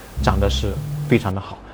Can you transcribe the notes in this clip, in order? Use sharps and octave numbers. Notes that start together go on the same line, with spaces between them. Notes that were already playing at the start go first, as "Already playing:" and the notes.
C2 A2 G#3
D3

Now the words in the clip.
涨得是非常的好。